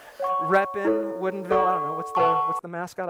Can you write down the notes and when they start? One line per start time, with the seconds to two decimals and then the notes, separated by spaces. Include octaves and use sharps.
0.20 C#5 F#5 C#6
0.85 E4 A4 C#5
1.51 A4 D5 F#5 C#6
2.15 B4 F#5 A5 C#6